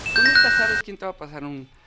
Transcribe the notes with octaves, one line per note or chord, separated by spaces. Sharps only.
E7
G6
A#6
F#6